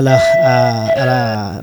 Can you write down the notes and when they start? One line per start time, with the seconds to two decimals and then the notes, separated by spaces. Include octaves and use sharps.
0.07 E5
0.86 E5
0.95 C#5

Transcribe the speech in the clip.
la, a, la